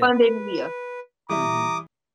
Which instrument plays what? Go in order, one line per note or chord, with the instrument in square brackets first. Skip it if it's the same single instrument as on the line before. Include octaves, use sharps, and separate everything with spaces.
[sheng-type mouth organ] B4
[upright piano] E3 G3 E4 [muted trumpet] A#5 [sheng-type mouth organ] D6 D#6